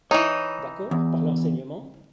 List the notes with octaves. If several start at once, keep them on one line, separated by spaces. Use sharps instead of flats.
E3 D#4 C#5
E2